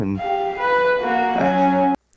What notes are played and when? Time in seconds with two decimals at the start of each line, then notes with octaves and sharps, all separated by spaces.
0.17 G4 F5
0.59 B4
1.00 A#3 F#4
1.38 F#3 C#4